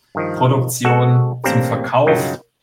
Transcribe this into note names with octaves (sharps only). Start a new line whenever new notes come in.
G2 D#3 F3
G#3 C4 F#4 A4 F#5
A1 A#3 C4 D4 G4 A#4
G2 C#3 F#3 D#4 F4 G5